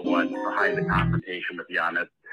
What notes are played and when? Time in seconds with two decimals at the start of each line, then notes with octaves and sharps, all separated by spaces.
0.04 C4 C#4 D#4 F#4 C5
0.32 C5 F#5 A#5 A6
0.58 G4 G#4 D#5
0.75 E3 F3
0.91 B1 B2 E3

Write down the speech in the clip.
one behind the confrontation with Giannis.